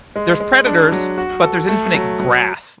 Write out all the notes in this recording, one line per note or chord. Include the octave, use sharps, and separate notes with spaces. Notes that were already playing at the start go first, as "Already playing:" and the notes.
G#3
G#3
D4
F#3
F#4
A4
A3
F#3
F#3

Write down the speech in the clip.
There's predators, but there's infinite grass.